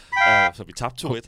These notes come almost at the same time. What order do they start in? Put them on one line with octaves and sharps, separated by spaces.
B5 G5 F5